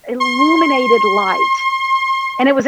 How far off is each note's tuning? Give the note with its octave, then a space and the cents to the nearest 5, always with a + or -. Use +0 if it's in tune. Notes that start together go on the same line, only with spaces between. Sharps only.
C6 +35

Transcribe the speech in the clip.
illuminated light. And it was